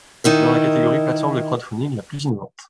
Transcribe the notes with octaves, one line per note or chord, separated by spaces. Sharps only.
D#3 D#4 E4 A#4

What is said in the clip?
dans la catégorie plateforme de crowdfunding la plus innovante.